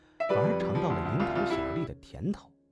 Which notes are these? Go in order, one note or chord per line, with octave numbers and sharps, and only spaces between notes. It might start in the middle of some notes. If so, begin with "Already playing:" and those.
E5
G3 B4 D5
F2
G3
F3
D2
D2
C2 F4
C2 F4
G3 E4